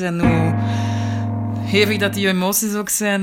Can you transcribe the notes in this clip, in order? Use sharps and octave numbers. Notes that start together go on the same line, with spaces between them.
G#2 A#3 C#4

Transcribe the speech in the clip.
En hoe hevig dat die emoties ook zijn.